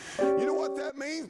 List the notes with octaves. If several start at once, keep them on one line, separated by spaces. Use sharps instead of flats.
C#4 G4 D5